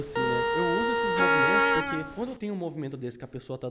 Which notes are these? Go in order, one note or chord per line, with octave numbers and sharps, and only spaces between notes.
A#4
C#4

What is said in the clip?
assim, né? uhum. Eu uso esses movimentos porque quando eu tenho um movimento desse que a pessoa tá